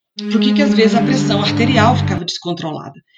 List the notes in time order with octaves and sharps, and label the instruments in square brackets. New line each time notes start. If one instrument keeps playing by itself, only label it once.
[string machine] G#3
G3
D3
G#2
G2